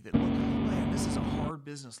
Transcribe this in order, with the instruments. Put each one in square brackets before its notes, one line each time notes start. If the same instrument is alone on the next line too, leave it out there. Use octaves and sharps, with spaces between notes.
[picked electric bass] G1 C#2 A#3 C#4